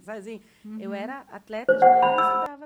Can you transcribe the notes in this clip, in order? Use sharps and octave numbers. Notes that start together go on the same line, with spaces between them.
C5
F#5
B5
E6